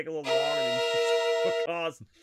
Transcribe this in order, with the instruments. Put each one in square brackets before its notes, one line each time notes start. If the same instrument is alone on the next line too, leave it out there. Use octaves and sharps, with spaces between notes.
[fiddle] A#4 E5